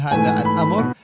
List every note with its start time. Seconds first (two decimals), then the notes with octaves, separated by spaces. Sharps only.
0.11 G#2 E3 A3 G#5
0.45 B5
0.61 B5
0.78 B2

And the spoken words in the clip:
هذا الأمر.